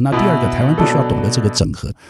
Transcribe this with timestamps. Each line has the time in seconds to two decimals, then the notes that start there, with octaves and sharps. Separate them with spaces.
0.12 B2 B3 E4
0.78 B2 F#3 D4 A4